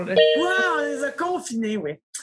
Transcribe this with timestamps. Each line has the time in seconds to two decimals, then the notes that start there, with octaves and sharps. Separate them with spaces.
0.16 A#4 D#5 A#6 F7 G7